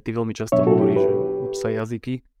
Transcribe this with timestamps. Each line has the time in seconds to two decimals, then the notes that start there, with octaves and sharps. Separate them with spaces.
0.52 B2 F#3 B3 D4 C#5 E5
0.67 F#4 A4
0.81 E4 G4
0.96 G4 B4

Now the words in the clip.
ty veľmi často hovorí, že uč sa jazyky,